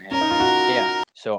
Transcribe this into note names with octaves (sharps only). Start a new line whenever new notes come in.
C#4 A#4
D#4
F4
F#4